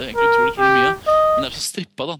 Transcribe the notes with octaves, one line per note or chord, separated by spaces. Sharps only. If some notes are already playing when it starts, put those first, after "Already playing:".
A#4
G4
D#5